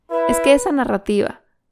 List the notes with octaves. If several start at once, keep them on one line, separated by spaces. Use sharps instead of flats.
E4 B4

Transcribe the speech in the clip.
es que esa narrativa,